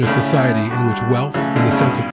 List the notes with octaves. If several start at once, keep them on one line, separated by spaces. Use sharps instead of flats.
D3
A2 C#3 A3 C#4 E4
G3 D4 F#4
C#3 E3 F#3 A3 C#4
B2 D3
C#3
G2 B2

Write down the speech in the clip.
a society in which wealth, in the sense of